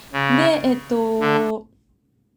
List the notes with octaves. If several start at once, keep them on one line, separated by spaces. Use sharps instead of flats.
C#3
D3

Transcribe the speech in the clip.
で、えっ、と、